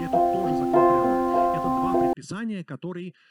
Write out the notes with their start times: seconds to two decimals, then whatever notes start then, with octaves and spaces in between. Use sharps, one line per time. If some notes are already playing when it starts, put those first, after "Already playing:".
Already playing: C4
0.13 F4 C5 F5
0.44 C4
0.73 F4 C5 F5
1.04 C4
1.34 F4 C5 F5
1.64 C4
1.94 F4 C5 F5